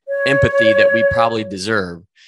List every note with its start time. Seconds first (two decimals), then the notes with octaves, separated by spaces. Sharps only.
0.08 C#5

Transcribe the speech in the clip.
empathy that we probably deserve.